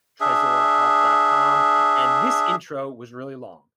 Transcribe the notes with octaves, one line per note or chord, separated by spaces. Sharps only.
D4 G#4 E5